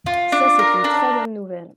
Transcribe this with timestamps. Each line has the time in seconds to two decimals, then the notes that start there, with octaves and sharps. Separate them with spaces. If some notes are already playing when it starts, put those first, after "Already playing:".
0.06 F4
0.32 D4
0.59 A#4
0.84 D4